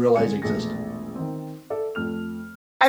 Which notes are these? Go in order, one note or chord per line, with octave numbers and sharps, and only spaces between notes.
C2 D3 G#3 G#5 C#7
E1 A#1 A3 G#4 A6 A#6
D#3 C4
A4 D5 E5
F2 A3 F6 F7